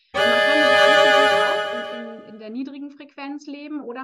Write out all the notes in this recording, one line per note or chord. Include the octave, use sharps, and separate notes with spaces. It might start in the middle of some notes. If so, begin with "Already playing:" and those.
G#4 D5 D#5 F#6 G#6